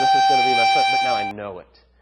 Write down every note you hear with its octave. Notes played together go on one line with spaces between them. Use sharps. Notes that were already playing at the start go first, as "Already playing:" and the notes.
Already playing: G5